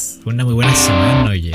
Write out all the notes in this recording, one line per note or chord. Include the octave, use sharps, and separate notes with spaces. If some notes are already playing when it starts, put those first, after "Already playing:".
C3 D4